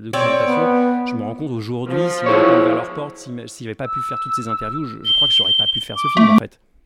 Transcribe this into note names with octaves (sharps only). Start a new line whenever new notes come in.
C4 C#5 D5
B3
F3
E4 G#4 C#5
E6
G7
D6
A3